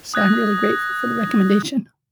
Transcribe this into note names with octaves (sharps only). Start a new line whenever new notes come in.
D#6 F#6 G#6 A#6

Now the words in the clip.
So I'm really grateful for the recommendation.